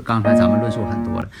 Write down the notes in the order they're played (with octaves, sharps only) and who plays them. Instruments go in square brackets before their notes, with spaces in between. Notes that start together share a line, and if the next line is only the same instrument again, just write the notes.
[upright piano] A#2 [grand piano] D#5